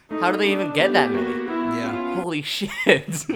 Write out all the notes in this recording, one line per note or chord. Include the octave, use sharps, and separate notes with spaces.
A3 D#4
D4
B3 G4
A#3 F#4
B3 E4
C#4 F4